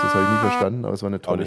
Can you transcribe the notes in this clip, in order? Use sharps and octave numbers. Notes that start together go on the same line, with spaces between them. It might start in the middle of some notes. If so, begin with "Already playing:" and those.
Already playing: D4
B3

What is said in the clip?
Das habe ich nie verstanden, aber es war eine tolle.